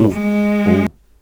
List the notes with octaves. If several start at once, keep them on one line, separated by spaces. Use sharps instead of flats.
G#3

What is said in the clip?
noch. Oh.